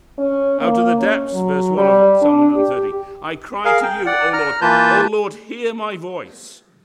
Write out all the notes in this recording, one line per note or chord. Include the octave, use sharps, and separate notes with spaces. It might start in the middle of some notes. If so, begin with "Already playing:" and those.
C#4
A#3
C#4
F#3
G3
D4
G4
G#4 A#4 F5
G5
D5 F#5
A#5 F6
E3 A#3 F4 B4 A5 G6